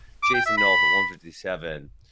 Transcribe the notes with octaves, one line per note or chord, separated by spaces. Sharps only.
D6
G5
E5
B5